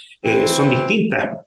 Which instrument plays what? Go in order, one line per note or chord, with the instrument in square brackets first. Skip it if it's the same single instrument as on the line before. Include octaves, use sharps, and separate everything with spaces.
[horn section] E3 C4